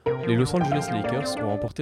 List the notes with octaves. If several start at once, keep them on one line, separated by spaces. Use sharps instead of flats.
C3 A#4
F3
D3
F3 G5
F3 F5
F3
A#3 D5
C4
D4 D5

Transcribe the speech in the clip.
les Los Angeles Lakers ont remporté